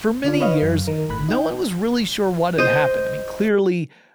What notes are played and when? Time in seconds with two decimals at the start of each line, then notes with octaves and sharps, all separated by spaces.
0.24 D3 D4 F4
0.40 B4 C#5 D#5 F5
0.62 F#2
0.87 D#3 A#4
1.09 G1 A2 B5 F#6
1.29 D#4 G5
2.58 C5 D#5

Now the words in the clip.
for many years, no one was really sure what had happened. I mean, clearly,